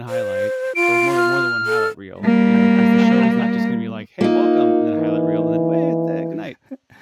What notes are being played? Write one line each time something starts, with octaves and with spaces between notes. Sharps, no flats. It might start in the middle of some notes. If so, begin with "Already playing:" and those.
C5
F4 D7
F6
A4
G3 A#3
A#3 D#4 F4
E3